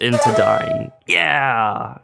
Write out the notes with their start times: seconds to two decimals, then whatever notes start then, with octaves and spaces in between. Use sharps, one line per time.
0.12 D#5
0.17 D5
0.22 A5
0.27 A4
0.32 E5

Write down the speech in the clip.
into dying. Yeah.